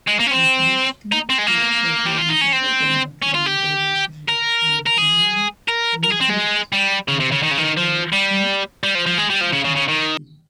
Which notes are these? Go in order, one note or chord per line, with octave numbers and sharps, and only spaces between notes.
G#3
A#3
C#4
C4
D#4
C4
G#3
A#3
G4
F4
D#4
C#4
C4
C#4
F4
G4
A#4
A#4
G#4
A#4
A#4
G#4
C4
G#3
G3
C#3
C3
C#3
D#3
C#3
D#3
F3
G3
G3
F3
F3
G#3
G3
F3
C#3
C#3
C#3
D#3